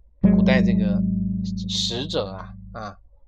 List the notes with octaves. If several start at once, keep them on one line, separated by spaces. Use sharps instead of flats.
G#1 F#3 G#3